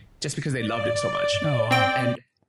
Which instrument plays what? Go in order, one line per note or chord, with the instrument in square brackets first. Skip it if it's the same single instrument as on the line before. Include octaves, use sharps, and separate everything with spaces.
[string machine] D5
[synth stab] C4 G5 [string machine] D5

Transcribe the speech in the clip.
just because they loved it so much. Oh wow. And